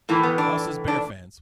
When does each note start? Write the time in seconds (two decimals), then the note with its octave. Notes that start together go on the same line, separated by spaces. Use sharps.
0.09 A2 E3 A#3
0.23 B3
0.38 D4
0.88 D4